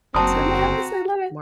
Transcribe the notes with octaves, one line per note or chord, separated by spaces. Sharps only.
F#1 C4 F#4 A5 A#5 D#6